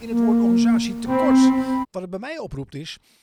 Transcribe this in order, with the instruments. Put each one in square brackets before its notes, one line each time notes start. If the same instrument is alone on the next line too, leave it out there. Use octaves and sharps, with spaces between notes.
[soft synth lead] A#3
[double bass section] C4 [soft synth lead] B5